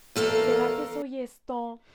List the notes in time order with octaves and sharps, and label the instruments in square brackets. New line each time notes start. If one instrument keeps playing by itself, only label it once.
[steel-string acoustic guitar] E2 A4 A#4 F5